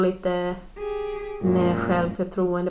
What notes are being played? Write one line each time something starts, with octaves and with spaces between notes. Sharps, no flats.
G4 G#4
F#2 A#2 G#3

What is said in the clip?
lite mer självförtroende